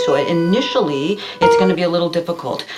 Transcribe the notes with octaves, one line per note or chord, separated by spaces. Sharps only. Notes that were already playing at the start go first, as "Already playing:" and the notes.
Already playing: B4
A#4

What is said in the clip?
So initially, it's going to be a little difficult.